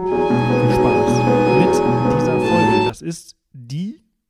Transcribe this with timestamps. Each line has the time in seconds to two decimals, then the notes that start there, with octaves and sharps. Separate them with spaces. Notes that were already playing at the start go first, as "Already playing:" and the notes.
Already playing: F#3
0.11 E2 G#5
0.30 B2
0.50 B3
0.69 F#3
0.88 E2
1.07 B2
1.27 B3
1.46 F#3
1.66 E2
1.85 B2
2.05 B3
2.24 F#3
2.43 A2 A5
2.63 F#3